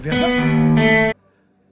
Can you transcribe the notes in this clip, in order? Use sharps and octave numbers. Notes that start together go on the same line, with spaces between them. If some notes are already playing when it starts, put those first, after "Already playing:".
B3
D#2
A3